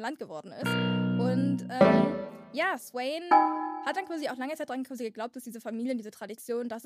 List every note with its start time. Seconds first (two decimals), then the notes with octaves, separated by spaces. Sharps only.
0.63 B1 A#4
1.81 E2 G3 A3
3.31 D#4 F4 D#5 G5 G#5 E6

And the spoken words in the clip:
Land geworden ist. Und ähm, ja, Swain hat dann quasi auch lange Zeit daran quasi geglaubt, dass diese Familien, diese Tradition, das